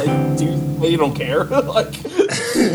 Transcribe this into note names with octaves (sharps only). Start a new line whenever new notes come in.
C#2 D3 E3 C4 G4